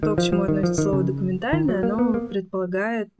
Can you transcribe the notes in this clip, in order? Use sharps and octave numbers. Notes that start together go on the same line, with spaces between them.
D#3
F3
F3
D#3
F3
D#3
C#3
D#3
F#3
A#3
B3
A#3